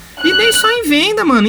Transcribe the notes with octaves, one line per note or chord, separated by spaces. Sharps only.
F#6